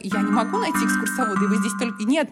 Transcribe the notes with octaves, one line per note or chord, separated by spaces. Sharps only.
G3 B3 D4 E6
D6
B5
G3 B3 D4 D6
G6
G6
E6
G3 D6